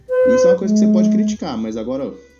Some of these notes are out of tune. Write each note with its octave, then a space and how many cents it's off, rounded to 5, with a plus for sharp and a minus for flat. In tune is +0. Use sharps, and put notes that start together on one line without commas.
C5 -45
G#3 +40